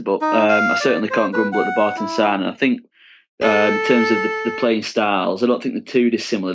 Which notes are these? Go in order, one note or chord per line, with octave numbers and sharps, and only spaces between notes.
D#4
F5
D5
C5
B4
F#5
E4
A4